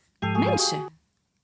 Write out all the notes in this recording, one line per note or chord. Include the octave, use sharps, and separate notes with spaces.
G#2 F3 G#3 G4 A4
F#4 G#4
F4 G4
F#4 G#4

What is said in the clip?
mensen.